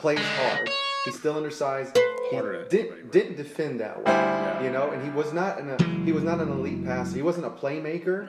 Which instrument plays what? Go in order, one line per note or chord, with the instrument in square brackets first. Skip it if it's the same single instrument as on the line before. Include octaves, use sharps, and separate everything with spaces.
[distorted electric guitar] D3 G#3
C#5
[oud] B4 C5
[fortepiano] D2 G3 E4 C5 G#5
[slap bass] F#1 E3 F#3 G#3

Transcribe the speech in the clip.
Plays hard. He's still undersized. He Harder anybody, right? didn't defend that well. Yeah. You know, and he was not an a, he was not an elite passer. He wasn't a playmaker.